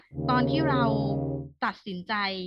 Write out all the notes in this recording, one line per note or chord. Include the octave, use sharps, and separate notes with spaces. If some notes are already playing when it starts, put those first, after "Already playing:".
D#2 C#3